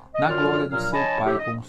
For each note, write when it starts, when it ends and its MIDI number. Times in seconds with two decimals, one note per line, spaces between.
0.15 0.23 75
0.28 0.62 42
0.28 0.62 65
0.28 0.62 74
0.28 0.62 89
0.71 0.88 46
0.71 0.88 54
0.71 0.88 89
0.93 1.19 73
0.93 1.19 75
0.93 1.19 80
0.93 1.19 81
0.93 1.19 83
1.24 1.36 45
1.24 1.36 67
1.24 1.36 76
1.38 1.51 75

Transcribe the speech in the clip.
na glória do seu Pai com os